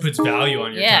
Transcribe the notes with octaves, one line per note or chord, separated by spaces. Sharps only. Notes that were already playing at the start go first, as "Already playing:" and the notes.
D#4 G#4 D6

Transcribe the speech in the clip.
puts value on your yeah,